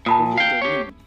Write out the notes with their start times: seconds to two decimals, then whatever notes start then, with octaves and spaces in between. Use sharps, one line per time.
0.06 A#2 A5 B5 D#6
0.38 F5 G5
0.62 G4 C#5